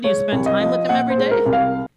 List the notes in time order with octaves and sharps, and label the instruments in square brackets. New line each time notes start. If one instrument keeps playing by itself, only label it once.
[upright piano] G#3 C#5
C2
D#5
F3
A#2 F#5
C5
G#3
A#4
C2
F5